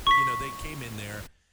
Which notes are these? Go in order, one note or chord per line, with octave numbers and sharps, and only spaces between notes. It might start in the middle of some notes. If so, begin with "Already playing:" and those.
C#6 B6